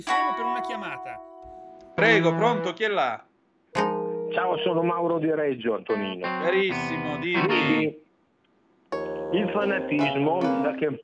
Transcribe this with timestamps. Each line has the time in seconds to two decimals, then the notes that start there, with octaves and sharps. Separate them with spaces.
0.07 E4 F#4 B5
1.98 E3
3.75 F3 G#3 D#4 A#4
5.90 A3
6.24 F#3 C4
6.69 E2 C3 B3
7.35 F#3 G3 A3 B3 C4 F#4
7.49 A#3 F#4 A4 A#4 D#5
8.92 D#2 F3 C#5
9.29 F3
9.61 C4 C5
9.99 C#3 B4 E5 F5 G#5
10.41 A#3 C4 C#4 B4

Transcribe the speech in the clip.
fermo per una chiamata. Prego, pronto, chi è là? Ciao, sono Mauro di Reggio, Antonino. Carissimo, dimmi. Vedi, il fanatismo, da che